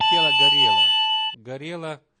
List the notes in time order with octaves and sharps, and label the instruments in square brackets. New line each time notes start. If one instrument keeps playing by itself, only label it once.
[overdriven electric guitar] A5 [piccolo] F#7